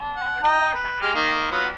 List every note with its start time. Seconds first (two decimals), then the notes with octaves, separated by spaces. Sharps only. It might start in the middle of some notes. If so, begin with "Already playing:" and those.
0.16 F#5
0.43 D#5 G5 A#5
0.74 B4
1.02 G#3 G4 F6
1.15 D#3 A#3
1.51 F#3 B3 F4